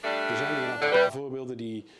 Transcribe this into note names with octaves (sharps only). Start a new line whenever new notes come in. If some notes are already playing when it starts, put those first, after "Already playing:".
G3 A3 D4
A2 D3
G3 B4